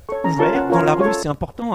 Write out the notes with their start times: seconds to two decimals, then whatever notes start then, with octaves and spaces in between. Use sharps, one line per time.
0.09 A4 C#5 C#6
0.24 C#4 A#5
0.39 F4 A#4 C#5 A5
0.55 C#4 F#5
0.70 F4 A#4 C#5
0.85 F4
1.01 A4 C#5